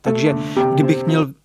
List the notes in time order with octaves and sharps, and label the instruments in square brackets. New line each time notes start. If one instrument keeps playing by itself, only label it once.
[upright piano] A3 [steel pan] A4
[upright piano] D3
[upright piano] C3 [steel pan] G4
[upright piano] C4
F3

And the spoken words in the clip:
Takže kdybych měl